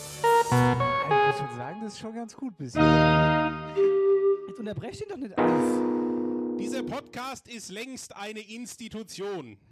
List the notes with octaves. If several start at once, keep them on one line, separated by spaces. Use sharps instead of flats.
A#4
B2
C#5
G#4
D#2 D#4 D#5 F5 D#6
G4
B3 D#4 F4 G#4 A#4 B4